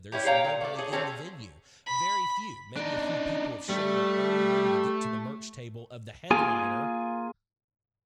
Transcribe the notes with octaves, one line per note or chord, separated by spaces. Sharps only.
C#4 E4 G4
C#5 F5 G5 A#5
A#2
A3 D5
G#4 C#5
A3 C4 C#4 G#4
B5
D4 D#4
G3 A3
A#3 F4 G#4 G#5